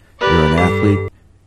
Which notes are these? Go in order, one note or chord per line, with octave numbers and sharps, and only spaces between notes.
G4 A#4 B4 D5
G2 G3 A4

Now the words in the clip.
you're an athlete,